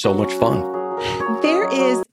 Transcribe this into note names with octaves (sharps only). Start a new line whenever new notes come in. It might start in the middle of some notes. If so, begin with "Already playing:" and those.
F#3 F#4
C#4
C#4
A#3
F#3 G#4
F#3
A#4
F#3
C#5
F#3
C#4 D#5
F#3
F#3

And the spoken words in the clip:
so much fun. There is